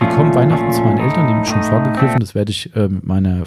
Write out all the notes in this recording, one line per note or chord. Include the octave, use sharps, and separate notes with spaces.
A#2 F3 A3 C#4 F4
A#2 F3 A3 C#4 F4
A2 A3 D#4
A2 A3 D#4
A#2 A3 C4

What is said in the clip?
Wir kommen Weihnachten zu meinen Eltern, dem schon vorgegriffen, das werde ich äh, mit meiner